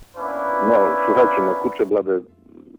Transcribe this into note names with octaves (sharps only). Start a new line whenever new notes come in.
A#3 B3 C#4 D4 E4 B4